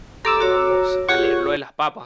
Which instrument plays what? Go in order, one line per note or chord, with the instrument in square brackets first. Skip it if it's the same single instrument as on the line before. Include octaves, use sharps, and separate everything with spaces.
[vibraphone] G4 A4 C6 [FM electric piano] A#5 D6 E6
[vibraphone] F#4 C#5
[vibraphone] F4 G4 G#4 [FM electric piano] C#5 F#5 C#6